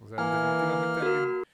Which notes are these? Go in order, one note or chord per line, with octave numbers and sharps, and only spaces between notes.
E3 A#3 G#5 F6
F#4 A#4